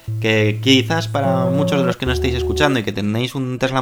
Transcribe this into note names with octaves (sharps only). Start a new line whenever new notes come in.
A2
F3 C#5
D#2 F#4